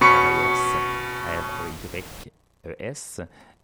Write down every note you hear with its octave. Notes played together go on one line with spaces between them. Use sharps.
B2 C#4 B5 C#6 C#7